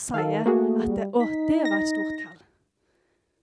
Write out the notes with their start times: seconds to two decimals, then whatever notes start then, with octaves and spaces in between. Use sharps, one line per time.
0.14 D#3 A4 F5
0.46 A3 A#3 F#4 G#4
0.88 G3
1.20 D#4 B6
1.65 A#6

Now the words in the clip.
sier at det, å, det var et stort kall.